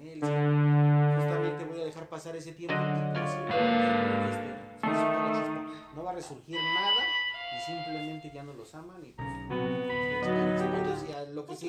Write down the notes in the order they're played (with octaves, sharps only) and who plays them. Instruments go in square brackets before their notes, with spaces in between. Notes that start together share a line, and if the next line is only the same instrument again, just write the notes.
[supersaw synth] D3
[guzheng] D3 F#3 D#5 [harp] F#5 C6 D7
[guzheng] F4 C#5 D5
[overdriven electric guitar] G#2 F5 [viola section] A#3 D4 A4 [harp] B4 B5
[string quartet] D#3 [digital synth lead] A3
[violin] B5
F5
[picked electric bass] B1 C#3 [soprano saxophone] A#5
[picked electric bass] A#1 C3 F#3 [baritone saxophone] B3 [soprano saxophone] F#4
[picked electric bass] D1 [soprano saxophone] B5
[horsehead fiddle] F#3 D#4 [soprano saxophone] D#5
[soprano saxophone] G4